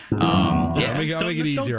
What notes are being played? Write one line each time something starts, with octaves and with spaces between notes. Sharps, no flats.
G#2
E3
F#2
E2